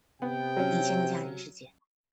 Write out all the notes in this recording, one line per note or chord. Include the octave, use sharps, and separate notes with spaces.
C3 B3 G5
F#3 C#4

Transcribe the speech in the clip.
以前的家庭事件。